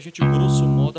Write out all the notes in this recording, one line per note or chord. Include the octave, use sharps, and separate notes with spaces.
C#2